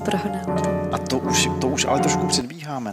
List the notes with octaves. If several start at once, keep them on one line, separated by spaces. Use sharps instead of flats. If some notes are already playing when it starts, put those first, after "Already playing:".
Already playing: F2 D3 F#3 D#5 F5
G#5
F5
F2 D3 F#3 D5
D#5
D5
F2 D3 F#3
F#5
F2 D3 F#3 F5